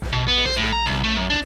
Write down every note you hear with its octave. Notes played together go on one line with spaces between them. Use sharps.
B2
B3
C5
A2
A#5
C2
A3
F#2
D4